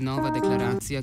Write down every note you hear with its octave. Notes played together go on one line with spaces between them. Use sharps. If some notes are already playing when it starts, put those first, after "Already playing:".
D#4
G3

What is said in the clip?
nova deklaracija,